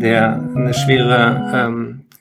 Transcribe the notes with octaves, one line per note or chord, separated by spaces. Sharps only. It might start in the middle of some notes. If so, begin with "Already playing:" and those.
Already playing: F#3
D#3
B3
C#3 D#5
D#5
C#3 F5
C#3 F#5
B3
G#3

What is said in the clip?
der eine schwere ähm,